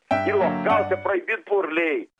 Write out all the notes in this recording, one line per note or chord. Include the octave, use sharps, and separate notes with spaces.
G2 E5 G5
D3 F#3 A#3
G2 D5 F#5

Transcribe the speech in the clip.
E lockout é proibido por lei.